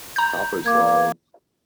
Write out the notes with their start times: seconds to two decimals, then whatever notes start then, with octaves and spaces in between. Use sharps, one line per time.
0.16 A#5 G6
0.66 A#3 D6 G#6